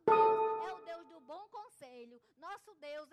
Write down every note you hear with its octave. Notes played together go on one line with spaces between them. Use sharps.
A4 D#6